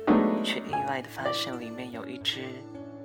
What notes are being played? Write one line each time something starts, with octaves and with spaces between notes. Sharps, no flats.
F#3 G#3 A3 B3 D4 D#4
G#5
D5